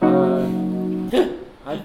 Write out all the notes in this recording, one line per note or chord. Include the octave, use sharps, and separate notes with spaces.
C#3 F#3 A#3 D#4 F#4